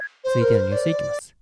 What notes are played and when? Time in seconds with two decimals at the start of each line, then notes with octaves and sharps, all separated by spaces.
0.24 C5
0.41 A#4
0.56 C5
0.72 D5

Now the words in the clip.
続いてのニュースいきます。